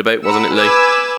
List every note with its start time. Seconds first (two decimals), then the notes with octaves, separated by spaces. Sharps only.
0.23 F#5 A#5 B5 E6 C#7
0.53 B4 G#5 D6 E6 G#6